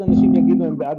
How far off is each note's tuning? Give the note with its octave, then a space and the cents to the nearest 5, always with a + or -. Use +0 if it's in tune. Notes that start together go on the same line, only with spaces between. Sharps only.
F3 +20 A3 -35 C4 -25